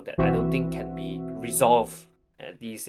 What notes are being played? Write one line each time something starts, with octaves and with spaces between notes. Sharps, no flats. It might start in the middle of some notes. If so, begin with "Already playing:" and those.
B1 E3 C4 F#4 E5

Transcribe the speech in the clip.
that I don't think can be resolved at least